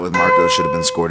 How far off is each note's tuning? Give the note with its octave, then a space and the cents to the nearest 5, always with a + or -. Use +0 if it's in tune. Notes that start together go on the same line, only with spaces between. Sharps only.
C5 -40